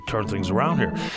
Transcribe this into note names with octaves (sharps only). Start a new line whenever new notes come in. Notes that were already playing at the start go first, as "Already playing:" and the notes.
Already playing: B5
C#3
A3
F#3
A3
G#3 A5
E3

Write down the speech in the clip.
turn things around here.